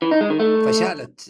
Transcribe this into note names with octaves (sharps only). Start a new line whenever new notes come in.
E3
D#4
G#3
D#3
A3